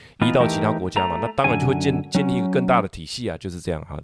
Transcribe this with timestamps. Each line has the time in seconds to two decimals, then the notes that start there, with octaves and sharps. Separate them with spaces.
0.22 E3 B3 D#4 F4
0.40 E3 A3 D#4 G4 A#4
0.96 A3 A#5
1.44 F#2 D3 G#5
2.15 F#3 C#4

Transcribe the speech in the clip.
移到其他国家嘛，那当然就会建建立一个更大的体系啊，就是这样哈。